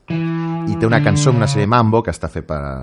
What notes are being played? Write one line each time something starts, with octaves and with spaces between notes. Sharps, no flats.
E3
D3
C#3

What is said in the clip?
I té una cançó en una sèrie Mambo que està fet per,